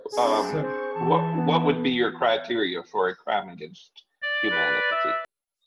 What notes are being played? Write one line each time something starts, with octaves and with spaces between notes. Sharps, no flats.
C4 D4 G#4
C5 C#6
E3 A5
B3
D5
B4
E5